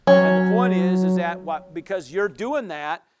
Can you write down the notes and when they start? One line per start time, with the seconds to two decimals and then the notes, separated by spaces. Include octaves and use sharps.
0.07 F#3 C#4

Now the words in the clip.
And the point is, is that what because you're doing that,